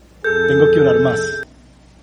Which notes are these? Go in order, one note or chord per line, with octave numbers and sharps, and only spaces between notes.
F2 G#4 A4 G6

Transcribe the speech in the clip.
tengo que orar más.